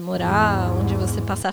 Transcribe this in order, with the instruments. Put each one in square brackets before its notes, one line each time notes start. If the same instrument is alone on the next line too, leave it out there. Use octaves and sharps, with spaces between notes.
[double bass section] E2 G#2